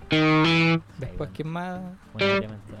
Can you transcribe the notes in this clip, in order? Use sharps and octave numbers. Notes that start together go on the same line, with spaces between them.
D#3
E3
G3